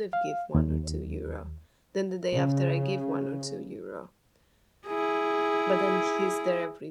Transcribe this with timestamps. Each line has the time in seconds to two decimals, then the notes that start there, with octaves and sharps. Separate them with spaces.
0.13 F5
0.55 D#2
2.32 C#3
4.86 E4 G#4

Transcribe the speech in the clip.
have give one or two euro. Then the day after I give one or two euro. But then he's there every